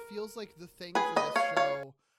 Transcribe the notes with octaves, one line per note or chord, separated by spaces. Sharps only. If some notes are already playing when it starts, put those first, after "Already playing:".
Already playing: A#4
G#4 B4
B4 D#5
C#5 F5
C#5 F5